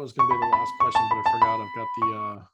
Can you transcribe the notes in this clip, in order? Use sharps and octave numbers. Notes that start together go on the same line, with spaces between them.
C#6
B5
A5
B5
C#6
A5
B5
A5
B5
C#6